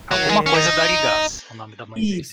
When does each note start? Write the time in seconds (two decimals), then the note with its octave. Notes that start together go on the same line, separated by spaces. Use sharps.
0.11 F#3
0.29 G#3
0.46 C#4
0.54 D#4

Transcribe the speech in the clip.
Alguma é... coisa Darigás, o nome da mãe Isso.